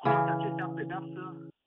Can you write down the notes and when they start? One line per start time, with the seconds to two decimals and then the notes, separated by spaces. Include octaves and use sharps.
0.05 C#3 E3